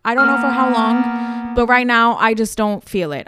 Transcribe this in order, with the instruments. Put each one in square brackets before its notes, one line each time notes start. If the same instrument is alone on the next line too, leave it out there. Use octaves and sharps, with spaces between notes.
[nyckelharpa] A#3 B3 [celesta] F6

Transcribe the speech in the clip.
I don't know for how long, but right now I just don't feel it.